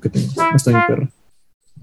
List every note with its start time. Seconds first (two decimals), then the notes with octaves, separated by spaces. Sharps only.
0.39 E4
0.74 F4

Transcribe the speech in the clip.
que tengo, hasta mi perra.